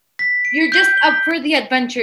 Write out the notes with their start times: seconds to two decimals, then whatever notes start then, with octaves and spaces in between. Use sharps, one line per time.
0.19 B6
0.45 D7
0.72 G6
0.97 G7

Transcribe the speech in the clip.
you're just up for the adventure.